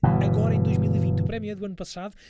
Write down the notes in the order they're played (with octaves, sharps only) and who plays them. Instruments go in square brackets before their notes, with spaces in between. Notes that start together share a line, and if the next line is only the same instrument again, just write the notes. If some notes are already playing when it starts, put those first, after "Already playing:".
[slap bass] G1 B2 E3